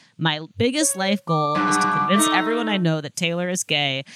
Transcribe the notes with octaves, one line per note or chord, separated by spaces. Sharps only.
C#5
D6
G2 B2 F#3
A3 D#4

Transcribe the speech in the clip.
My biggest life goal is to convince everyone I know that Taylor is gay.